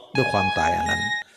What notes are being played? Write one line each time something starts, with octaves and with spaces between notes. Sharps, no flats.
G#5
A#6